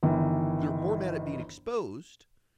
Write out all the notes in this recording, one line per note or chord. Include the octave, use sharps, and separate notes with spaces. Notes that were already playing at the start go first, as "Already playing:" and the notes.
G1 D#3 E3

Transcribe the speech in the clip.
They're more mad at being exposed